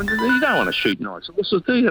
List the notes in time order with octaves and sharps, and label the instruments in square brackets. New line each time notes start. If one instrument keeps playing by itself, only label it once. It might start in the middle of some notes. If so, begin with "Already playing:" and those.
[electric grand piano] A6
B5
F#6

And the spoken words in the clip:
You don't want to shoot nice horses, do you?